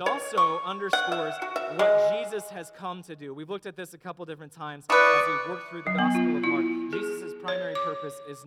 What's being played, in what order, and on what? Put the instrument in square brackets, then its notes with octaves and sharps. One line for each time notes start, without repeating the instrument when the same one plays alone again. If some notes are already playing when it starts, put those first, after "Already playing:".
[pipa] C#5
C#6
F#5
E5
F#4
E5
G#3
[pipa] E4 B4 [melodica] D5 C#6 D#6
[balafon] F#3
B3
F4
E4
G#4
C#5
D6